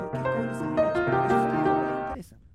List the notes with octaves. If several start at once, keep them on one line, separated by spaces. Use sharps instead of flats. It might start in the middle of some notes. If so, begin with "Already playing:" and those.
Already playing: D#3 D#4 G4 A#4
C3
C5
A#3
D#3
D#5
D#4
F4
C3
G4
A#3 G4
D#3
G4
D#4